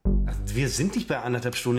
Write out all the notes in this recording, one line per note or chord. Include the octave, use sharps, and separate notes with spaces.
G1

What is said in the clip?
Also wir sind nicht bei anderthalb Stunden.